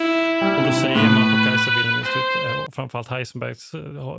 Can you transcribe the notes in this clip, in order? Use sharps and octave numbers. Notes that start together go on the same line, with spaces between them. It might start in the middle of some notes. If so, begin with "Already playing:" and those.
Already playing: E4
G3
C3
C3
A2 B4
C5